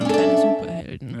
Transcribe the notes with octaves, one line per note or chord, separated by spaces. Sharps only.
C#4 D4 A4 D5 E5